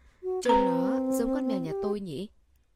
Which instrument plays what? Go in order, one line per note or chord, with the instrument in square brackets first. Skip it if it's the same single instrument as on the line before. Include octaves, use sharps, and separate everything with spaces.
[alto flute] F#4
[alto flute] C4 [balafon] B4 A#5
[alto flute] G4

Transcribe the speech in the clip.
Trông nó giống con mèo nhà tôi nhỉ?